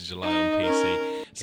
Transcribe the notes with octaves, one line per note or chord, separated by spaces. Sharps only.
D#4 D#5
C#4 A#4